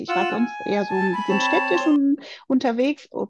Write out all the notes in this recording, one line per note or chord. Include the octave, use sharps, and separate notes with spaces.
F4 F#5 E6
G#5
A5
B5
C4 C#5 A5
C6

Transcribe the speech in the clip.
Ich war sonst eher so ein bisschen städtisch und unterwegs,